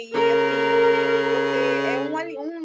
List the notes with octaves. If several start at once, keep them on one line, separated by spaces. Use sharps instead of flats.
C#3 A4 A#4